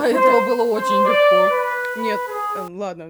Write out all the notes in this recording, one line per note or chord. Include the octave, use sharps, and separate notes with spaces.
C5
C5
D5
B4
B4
G#4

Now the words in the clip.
хотя- этого было очень легко. Нет, э, ладно,